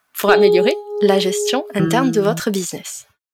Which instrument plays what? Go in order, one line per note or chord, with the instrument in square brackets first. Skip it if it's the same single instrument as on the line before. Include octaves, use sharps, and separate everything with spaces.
[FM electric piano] G#4
E3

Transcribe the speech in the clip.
pour améliorer la gestion interne de votre business?